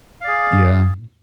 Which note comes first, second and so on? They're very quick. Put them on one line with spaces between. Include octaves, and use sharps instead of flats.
F5 D5 G#4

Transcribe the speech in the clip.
yeah,